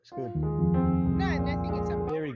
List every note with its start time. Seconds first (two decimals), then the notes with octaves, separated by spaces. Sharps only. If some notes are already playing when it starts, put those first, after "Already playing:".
0.12 F4
0.35 D#2 D#3
0.43 G#3
0.52 D#3
0.58 F2 F3
0.74 C4
0.81 D#2 D#3
1.05 C2 C3 G#3
1.37 A#2
1.69 G#3